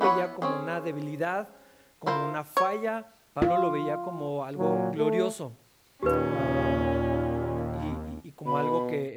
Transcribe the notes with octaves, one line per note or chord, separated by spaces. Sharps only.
E3 B3 B4 C#5 F#5
C4 C#4 G#4
E4 F4 A#4 C5
C#5
F4
A#2 F#3
A3
D#2 A#2 C#4 G4 B4
B2 B5